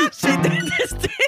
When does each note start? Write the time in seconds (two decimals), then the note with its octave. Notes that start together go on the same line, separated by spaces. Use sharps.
0.23 F3 F#3 C4 C#4
0.35 D#3 F3
0.60 F#6
0.91 G1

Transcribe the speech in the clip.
J'ai détesté